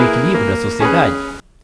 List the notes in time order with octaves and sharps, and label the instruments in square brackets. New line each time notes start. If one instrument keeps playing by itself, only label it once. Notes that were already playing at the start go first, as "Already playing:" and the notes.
Already playing: [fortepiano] A#3 E4 G#4 B4
A#3
C#4 G#4 B4